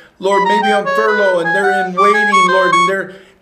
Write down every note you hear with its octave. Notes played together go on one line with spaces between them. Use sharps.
B5
A#5
G5
C#5
B4
G#5
F#5
D6
G#5
C#6
C5
C#6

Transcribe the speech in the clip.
Lord, maybe on furlough and they're in waiting, Lord, and they're